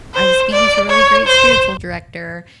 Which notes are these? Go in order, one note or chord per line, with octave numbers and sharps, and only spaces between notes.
C5
D5
C#5
C5